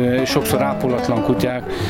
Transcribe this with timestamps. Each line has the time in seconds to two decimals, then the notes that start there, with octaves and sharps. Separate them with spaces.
0.18 D2 E4
0.30 C#4
0.36 D3
0.41 A3
0.54 G#2 G#3
0.72 E3
0.89 D2 A3
0.98 B3
1.08 C#3 C#4
1.11 E3 D4